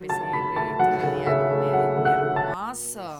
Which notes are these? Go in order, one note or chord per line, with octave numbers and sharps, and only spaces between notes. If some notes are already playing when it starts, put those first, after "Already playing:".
Already playing: F#3
C#3 A5 A6
C#3 B5 B6
A3 A5 A6
F#3 F#5
C#3
C#3 E5
A3
F#3 F#5
C#3
F#5 F#6
C#3
A5 A6